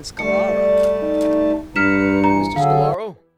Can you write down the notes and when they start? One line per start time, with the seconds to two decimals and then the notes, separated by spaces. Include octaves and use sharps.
0.19 G3 A3 A5 C#7
0.56 D5
1.02 D#4
1.76 G2 B4 A#5 F6 B6 C#7 E7
2.24 E3 A#5
2.56 D3 F#3 G#4 A4 F5